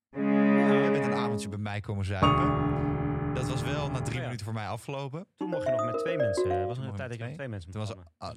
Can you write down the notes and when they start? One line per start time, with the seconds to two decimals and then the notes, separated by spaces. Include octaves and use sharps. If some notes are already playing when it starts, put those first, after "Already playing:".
0.14 C#3 G#3
2.22 E1 D2 C#6 D#6 F7
5.41 D#4
5.52 C5
5.66 E5
5.79 D#6
5.94 A#4
6.08 C5
6.20 D5
6.37 F#4
6.51 F5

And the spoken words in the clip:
Ja, Jij bent een avondje bij mij komen zuipen. Dat was wel na drie Oh ja. minuten voor mij afgelopen. toen mocht je nog met twee mensen. Het was nog Toen een tijd dat je mocht met twee mensen was- ah, is